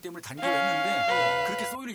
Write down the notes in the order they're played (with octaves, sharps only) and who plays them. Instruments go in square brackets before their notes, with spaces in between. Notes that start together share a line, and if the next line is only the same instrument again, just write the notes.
[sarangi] C#4 [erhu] F5
[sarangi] B4